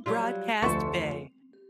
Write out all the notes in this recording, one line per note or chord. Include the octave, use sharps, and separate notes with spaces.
F#3 G3 F4
F1 D2 F3 A4 B4 C5 C#6 C#7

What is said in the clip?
Broadcast Bay.